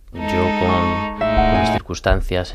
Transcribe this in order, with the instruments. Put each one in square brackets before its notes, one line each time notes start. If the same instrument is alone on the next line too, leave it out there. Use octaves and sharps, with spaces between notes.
[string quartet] G#3 D#4 A4
[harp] C#6
[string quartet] A2 G#3 D#4 [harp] E5
[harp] F#5
G#5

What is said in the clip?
yo con, con mis circunstancias